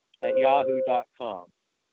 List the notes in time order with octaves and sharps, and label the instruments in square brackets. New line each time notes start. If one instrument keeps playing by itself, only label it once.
[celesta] C5